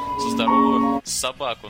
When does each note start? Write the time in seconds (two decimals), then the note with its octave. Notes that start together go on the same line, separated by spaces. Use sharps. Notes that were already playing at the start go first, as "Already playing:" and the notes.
Already playing: B5
0.16 A#3 C#4 G#4
0.47 A#3 C#4 G#4 A#5 C#6
0.79 C#4 G#4 C#5 F5